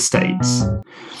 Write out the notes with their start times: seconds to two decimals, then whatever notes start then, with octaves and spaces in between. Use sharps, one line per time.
0.16 F#3
0.40 B2
0.60 F#1 D#2 A2 G3